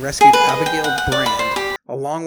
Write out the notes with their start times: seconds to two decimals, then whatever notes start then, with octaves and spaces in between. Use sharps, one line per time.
0.21 G#4
0.33 B4
0.49 D#5
0.66 G5
0.84 F#5
0.98 F#5
1.12 D5
1.26 B5
1.39 C5
1.56 G4